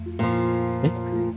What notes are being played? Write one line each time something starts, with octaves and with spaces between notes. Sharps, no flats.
A#2 F3